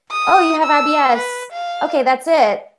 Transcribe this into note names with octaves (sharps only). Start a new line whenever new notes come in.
D#6
E6
B4
F5